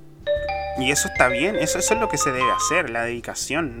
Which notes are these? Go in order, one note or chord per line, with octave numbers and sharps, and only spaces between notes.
D5
G5
G#6
C7
C#5
C5
A5
D#6
C6
D#6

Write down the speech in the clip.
Y eso está bien, eso, eso es lo que se debe hacer, la dedicación.